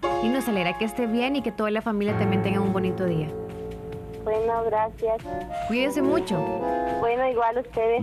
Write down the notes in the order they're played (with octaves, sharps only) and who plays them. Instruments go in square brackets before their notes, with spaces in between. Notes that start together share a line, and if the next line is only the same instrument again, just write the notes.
[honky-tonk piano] F4 G#4 C#5
[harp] A1 F2
[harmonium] F#3 D4 F4
D#5 F5
D#2 G3 B4
A2 F#3 E4 F#4
A2 F#3 A#3 A5
C4 E4 F4 G#4 B4 C5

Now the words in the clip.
Y nos alegra que esté bien y que toda la familia también tenga un bonito día. Bueno, gracias. Cuídese mucho. Bueno, igual ustedes.